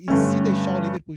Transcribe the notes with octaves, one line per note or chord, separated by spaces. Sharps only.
G2 D3 A3 C#4